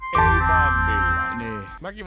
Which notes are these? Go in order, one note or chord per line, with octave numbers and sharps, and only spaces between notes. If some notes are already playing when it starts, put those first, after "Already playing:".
C6
G1 E2 G4 A5 C6 D6
C4